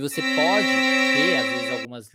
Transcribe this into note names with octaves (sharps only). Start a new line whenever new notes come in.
C4 C#5 E6 A#6 B6 D7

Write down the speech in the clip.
você pode ter, às vezes, algumas